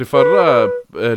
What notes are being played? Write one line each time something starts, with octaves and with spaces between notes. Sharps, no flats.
B4
B4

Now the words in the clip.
i förra eh,